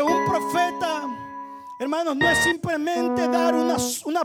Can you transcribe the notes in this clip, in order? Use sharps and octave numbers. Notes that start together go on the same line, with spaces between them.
G#3 C#4 C#5 B5
D#1 A#3 D#5 A#5
B3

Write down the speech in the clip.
un profeta, hermanos, no es simplemente dar una, una